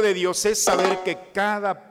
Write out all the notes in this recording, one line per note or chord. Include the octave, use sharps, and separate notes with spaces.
G3
C#3
F3
C#4
F#3